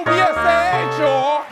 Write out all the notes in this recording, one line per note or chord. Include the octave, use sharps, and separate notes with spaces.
A#2 D#4 A#4 C#5 D#5
D#2 A#3
C3 A4 C#6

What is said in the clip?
hubiese hecho,